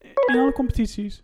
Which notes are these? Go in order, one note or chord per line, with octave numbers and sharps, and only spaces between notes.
C#5
B4
G#5
A#4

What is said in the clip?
In alle competities.